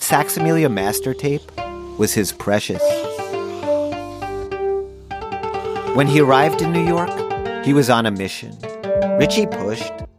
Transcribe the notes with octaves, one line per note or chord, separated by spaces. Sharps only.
G4
G4
F4
D4
E4
A4
G4
F4
D4
F4
G4
G4
G4
A4
G4
A4
G4
A4
G4
A4
G4
A4
G4
A4
G4
A4
G4
A4
G4
A4
G4
A4
G4
A#3
A3
G3
G3
A3
A#3
E4